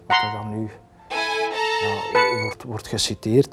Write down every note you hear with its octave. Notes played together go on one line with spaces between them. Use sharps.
F#5 A#5 C6
E4 A4 G#5
A4 A5 A#5
B4 A5 C#7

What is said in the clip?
dat hij dan nu ja, wordt, wordt geciteerd.